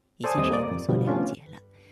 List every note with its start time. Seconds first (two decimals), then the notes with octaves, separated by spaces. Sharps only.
0.24 A4 C5 D5 G#5 D#6
0.38 D#2 G3 C4 D#5 D#6
0.51 A#3 D5
0.71 F2
0.89 B2 D3 F3 G3
1.08 A3 B3 C#4 D4 F4